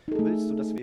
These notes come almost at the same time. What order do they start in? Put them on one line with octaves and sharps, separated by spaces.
D#4 A4 G#4 A3